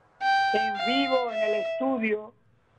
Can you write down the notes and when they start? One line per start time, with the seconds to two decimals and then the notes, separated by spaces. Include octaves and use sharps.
0.22 G5
0.77 F5
1.30 E5